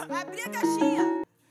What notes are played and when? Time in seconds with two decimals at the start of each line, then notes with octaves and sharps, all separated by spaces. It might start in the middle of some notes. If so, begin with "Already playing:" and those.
Already playing: D#3
0.09 C#4
0.28 F#4
0.45 G#3
0.63 D#3 E4
0.81 C#4 D#4
0.98 E4 F#4